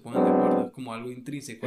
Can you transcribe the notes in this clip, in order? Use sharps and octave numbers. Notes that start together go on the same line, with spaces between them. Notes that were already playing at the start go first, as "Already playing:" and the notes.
F#3 G#3 B3 C4 D4